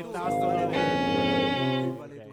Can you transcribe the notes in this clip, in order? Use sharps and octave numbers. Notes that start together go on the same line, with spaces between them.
G#1 F5
A#1 F2 C#4 B4
G#2 A#4
C3 F4